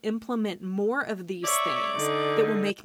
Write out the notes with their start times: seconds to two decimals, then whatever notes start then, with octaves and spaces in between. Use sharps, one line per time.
1.44 C#5 D5 E5
1.94 D3 D#4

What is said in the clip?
implement more of these things that will make